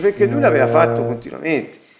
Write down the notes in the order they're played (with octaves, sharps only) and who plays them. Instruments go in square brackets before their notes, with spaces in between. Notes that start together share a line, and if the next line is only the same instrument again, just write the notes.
[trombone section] A#2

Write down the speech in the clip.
Perché lui l'aveva fatto continuamente.